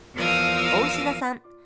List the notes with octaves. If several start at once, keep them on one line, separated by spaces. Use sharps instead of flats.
E2 F3 A#4 F5 D#6 E6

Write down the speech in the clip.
お牛座さん、